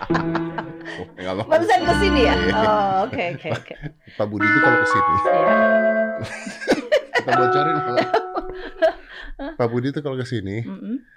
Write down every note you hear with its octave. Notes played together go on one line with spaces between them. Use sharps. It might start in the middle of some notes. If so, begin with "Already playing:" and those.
E3
C2 D4 F4 F#6
D#4 E6 F#6 A6 C7
B4 G#5
C#6
F#4 C5 C#5 D#5 F5
A3 E5 G6
F#4 F#5 E6